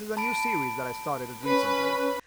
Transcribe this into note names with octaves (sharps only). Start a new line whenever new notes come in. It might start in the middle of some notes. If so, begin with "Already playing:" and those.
A5 B5 D7
C#4 B4